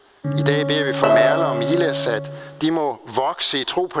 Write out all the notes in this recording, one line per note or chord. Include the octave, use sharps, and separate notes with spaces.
D3 C#4
E5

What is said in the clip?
I dag beder vi for Merle og Miles, at de må vokse i tro på